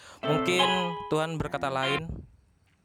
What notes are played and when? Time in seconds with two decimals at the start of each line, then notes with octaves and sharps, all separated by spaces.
0.23 C2 A2 C4 A4 E5
0.59 G#4 G#5 B5 C6
1.46 F2
1.83 F#3 C4 F4